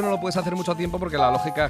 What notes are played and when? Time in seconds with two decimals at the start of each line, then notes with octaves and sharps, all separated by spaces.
0.03 F5 G5
0.42 A5
1.18 G#4 C5 F#5 G#5